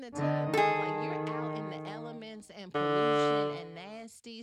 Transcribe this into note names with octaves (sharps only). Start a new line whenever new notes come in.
D3 D#5
D#3 G#4 A4
D3